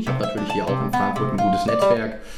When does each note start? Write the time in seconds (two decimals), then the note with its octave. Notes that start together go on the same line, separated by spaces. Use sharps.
0.07 C3
0.23 E5
0.37 D4
0.50 A5
0.67 C3
0.93 B3
1.16 C3
1.38 F4
1.68 D5
1.81 G3